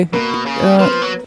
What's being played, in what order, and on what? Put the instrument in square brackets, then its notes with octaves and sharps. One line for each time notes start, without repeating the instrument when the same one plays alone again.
[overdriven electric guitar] B2 [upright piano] A#3 A#4
[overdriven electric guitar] C#3
[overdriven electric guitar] F3 [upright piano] B3 B4
[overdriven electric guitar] F#3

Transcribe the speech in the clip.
uh,